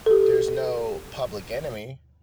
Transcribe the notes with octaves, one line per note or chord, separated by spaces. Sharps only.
G4 A4